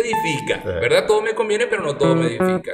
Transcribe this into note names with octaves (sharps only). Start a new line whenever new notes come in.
A5
E3
F#3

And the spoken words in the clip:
edifica? Sí. ¿Verdad? Todo me conviene, pero no todo me edifica.